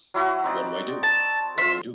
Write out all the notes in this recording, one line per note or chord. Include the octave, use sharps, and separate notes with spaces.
F#3 E4 F#4
C4 D#4 D5
A5
F4 E5 C6